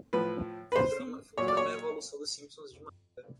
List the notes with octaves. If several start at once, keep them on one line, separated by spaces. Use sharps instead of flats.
A2 F3 B4
B4
C5
A#2 F#3 C#5
D5
C#5